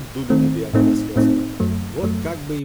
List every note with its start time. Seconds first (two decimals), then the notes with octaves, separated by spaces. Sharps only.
0.30 D#3 A3 C4
0.74 A2 A3 C4 D#4
1.16 A2 A3 C4 D#4
1.60 F#2 F#3 A3
2.03 F#2 F#3 A3